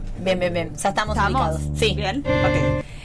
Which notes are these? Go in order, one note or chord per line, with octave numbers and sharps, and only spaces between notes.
D2
F#1 C#2 B2 D4 C5